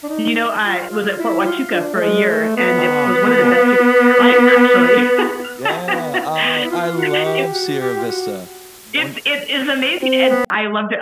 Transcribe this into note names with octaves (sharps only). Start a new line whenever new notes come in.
D4
D#4
F4
F4
E4
F#4
F4
D4
A3
G#3
A3
B3
B3
B3
E4
F4
F#4
G4
F#4
G4
F4
F#4
C4
B3